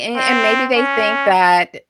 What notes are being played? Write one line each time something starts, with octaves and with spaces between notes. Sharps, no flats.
C4
C#4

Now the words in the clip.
And, and maybe they think that